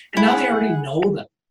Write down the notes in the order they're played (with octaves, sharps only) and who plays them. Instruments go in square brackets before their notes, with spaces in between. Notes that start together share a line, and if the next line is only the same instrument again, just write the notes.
[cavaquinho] E4 [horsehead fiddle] G#4 F#5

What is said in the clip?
and now they already know them.